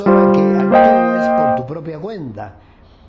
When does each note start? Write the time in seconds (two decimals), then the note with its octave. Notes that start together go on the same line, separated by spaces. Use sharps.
0.06 G3 F4 C5
0.71 A#3 C5 D#5 G5